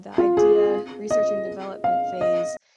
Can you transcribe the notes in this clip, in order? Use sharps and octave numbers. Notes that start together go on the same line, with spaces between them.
F4
G#4
D#5
F5
D#5